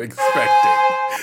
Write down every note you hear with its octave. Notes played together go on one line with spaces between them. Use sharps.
C5 G#5